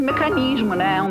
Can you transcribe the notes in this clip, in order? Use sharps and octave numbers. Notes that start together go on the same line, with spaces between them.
D2 D#6
D2 F6
C3
D#3